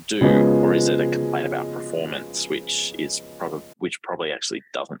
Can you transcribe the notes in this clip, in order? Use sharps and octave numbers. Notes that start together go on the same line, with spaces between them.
C#3 F3 G#3 B3